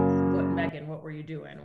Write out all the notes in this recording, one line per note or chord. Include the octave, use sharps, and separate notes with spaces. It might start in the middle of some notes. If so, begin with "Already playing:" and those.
Already playing: F#2 C#3 F#3 A#3